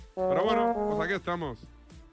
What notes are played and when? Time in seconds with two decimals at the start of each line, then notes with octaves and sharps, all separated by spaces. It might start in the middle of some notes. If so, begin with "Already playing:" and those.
0.17 F#3
0.46 A#3
0.75 G#3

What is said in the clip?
Pero bueno, pues aquí estamos.